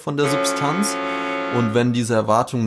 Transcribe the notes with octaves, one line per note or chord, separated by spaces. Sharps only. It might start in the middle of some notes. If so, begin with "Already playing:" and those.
A2 F3 F#3 C#4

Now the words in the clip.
von der Substanz? Und wenn diese Erwartung